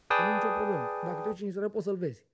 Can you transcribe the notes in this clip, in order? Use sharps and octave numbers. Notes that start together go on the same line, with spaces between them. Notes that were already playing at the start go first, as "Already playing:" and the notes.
G#4 B4 D5 G5 A5 D#6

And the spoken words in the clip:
că nu e nicio problemă. Dacă te uiți în Israel, poți să-l vezi.